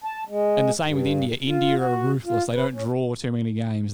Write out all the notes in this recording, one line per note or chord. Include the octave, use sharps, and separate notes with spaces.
A5
G#3
G2
F4
F#4
F4
B4
C#4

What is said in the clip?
And the same with India. India are ruthless. They don't draw too many games.